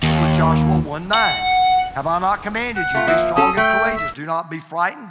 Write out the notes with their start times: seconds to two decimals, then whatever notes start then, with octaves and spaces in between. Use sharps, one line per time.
0.03 D#2
1.14 F#5
2.76 F#5
2.95 A3 F4
3.07 F3 A#3 E5
3.36 F#3 C#4 A4 D#6
3.57 A3 G5
3.96 E5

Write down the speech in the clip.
was Joshua 1 9. Have I not commanded you? Be strong and courageous. Do not be frightened.